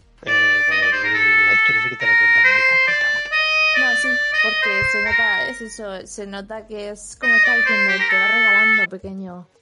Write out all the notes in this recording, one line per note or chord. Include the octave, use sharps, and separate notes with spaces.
D5
D#5
D5
C5
A#4
A4
A#4
C5
D5
D#5
D5
D5
D#5
C5
A#4
D#5
D5
C5
G4
A#4
A4